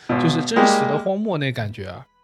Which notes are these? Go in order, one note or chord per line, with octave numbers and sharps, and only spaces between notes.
G#1 B2
G3 G#3 A#3 G4